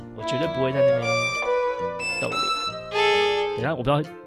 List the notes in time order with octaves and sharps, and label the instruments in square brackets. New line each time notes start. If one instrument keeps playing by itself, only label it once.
[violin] E4
C#5
D6
B4
E7
E6
[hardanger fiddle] G#4 A4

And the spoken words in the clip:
我绝对不会在那边逗留。等下我不知道